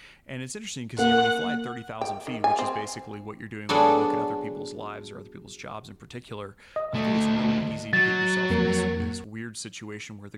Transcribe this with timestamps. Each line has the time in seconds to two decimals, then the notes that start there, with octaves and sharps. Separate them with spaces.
0.98 A#3 F#5
2.01 G5
2.27 D#3
2.44 G#5
2.59 C4
3.69 F#3 B3 D4 G#4 A4 D5
6.76 D#5
6.94 D2 A3
7.93 F#3 A6
8.50 F2 A#3 A#4